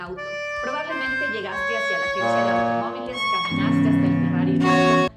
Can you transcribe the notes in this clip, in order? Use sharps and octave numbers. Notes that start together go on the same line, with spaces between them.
D5
C5
C#5
A#2
C#6
G#2 C#3 E3 B3 C#4
F#4 C#5